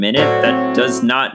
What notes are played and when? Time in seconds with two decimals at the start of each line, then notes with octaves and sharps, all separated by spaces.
0.17 A2 F#3 F#4 A4 C5 D5
0.46 C4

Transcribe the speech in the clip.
minute, that does not